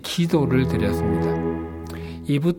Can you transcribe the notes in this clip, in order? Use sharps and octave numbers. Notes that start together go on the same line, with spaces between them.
E2 E3 B3 G#4